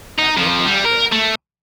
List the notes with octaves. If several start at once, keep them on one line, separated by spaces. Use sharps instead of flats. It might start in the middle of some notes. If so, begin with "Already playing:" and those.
D#4
F2 F3
G3
A#4
A3